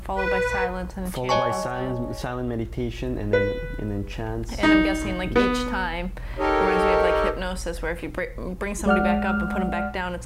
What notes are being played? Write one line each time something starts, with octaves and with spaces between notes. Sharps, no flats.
B4
C#5 D#5 G#5 A5 C#6
B4
D#4
B3
D#4 G4 A4 A#4 C#5 D#5
G#3 D5 F#5 F6